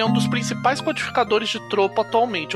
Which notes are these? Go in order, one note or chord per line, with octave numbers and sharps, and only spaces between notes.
C#3 G#3 B3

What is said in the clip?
é um dos principais codificadores de tropo atualmente.